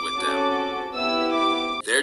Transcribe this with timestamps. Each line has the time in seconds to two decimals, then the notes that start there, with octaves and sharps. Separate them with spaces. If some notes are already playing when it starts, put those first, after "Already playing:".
Already playing: D6
0.18 C#4 F#4 A4
0.95 B3 E4 G4 E6
1.33 D6